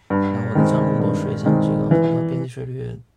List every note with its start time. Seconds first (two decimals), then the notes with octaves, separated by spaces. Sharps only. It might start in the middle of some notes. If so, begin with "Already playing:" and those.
0.10 G2
0.55 D#3 G#3 C4
1.00 G2
1.46 D#3 G#3 C4
1.91 E3